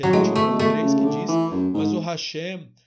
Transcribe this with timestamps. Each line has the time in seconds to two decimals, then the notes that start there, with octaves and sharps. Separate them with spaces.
0.03 F#3
0.13 A2 G#3
0.35 A3
0.47 B2
0.59 A3
0.82 C#3
0.98 C#3
1.05 D3
1.28 E3
1.51 F#2
1.74 G#2